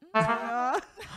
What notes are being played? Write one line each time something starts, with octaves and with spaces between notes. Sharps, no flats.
A3
A#3